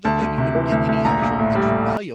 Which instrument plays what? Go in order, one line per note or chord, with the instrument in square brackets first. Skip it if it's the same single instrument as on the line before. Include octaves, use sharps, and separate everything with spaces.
[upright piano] D2 A5
D2
C3
E3
D2
D2
A#1 A#5
A#1
A2
G3